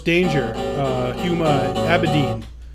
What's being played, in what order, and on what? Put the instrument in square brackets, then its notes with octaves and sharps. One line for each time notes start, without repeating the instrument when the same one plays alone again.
[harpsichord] B1 A2 G3
B1 A2 G3
B1 A2 G3
B1 A2 G3
A1 A2 F#3 B3 F#4
A1 A2 F#3 B3 F#4
A1 A2 F#3 B3 F#4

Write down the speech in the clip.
Danger, uh, Huma Abedin,